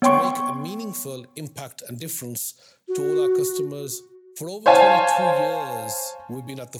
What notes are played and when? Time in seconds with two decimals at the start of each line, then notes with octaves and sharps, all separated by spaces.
0.02 B3 C#5 G5 C6 C#6
2.88 F#4
4.66 C5 C#5 F5 G#5 A5